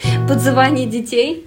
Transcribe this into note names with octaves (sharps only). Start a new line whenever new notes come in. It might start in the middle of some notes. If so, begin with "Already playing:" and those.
A#2 E3 F#4